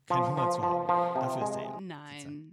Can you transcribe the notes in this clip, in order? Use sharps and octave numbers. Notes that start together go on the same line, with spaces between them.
F3
F3
F3
F3
C3
G#3